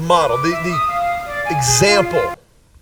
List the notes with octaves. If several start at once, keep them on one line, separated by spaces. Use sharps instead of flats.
B4
D6
E5
D#6
F5
D5
G#5
G#4
F4
F4